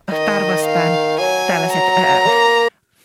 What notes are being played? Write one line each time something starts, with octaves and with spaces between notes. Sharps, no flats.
D#3 D#5
F5
F#3 G#5
A#5
A#3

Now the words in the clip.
Tarvaspään tällaiset äh,